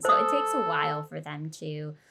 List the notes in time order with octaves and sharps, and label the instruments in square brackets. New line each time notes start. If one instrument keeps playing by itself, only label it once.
[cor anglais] A4 [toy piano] C5 D#6